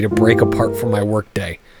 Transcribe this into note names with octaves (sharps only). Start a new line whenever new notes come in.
G2 E3 A3 F4
G4
A#4
B4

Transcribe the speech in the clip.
to break apart from my work day